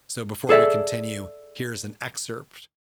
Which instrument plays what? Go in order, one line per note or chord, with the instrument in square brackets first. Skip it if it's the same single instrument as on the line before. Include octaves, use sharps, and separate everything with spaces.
[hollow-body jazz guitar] G#4 A4 D5 E5